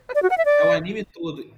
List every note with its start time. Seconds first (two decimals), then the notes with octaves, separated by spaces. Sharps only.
0.15 D5
0.23 F#4
0.30 F#5
0.38 E5
0.45 D5